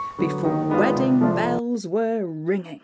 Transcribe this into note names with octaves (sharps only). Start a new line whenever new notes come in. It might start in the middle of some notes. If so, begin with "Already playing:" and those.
Already playing: C#6
D3 F#3 B3
D#3
G#3 B3 D4 F4
C3
F3 A3 D4 F4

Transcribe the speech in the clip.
before wedding bells were ringing.